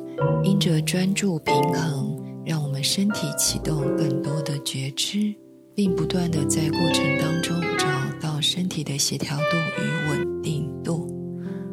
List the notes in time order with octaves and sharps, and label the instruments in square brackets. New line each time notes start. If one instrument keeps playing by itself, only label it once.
[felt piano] D#2 D#3 C#5 [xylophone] B4 B5
[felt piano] F3 C4 D4 [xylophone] A4 A5 C7
[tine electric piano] B4 D#5 E5 A#5 F6
A1 A#2
F#3 C#4 E4 F#4 G#4 C5
A#4 C#5 D5 B5
[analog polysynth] A5
C#5
G6
E6
G#4
F#4
[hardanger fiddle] D5
B4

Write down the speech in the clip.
因着专注平衡，让我们身体启动更多的觉知，并不断的在过程当中找到身体的协调度与稳定度。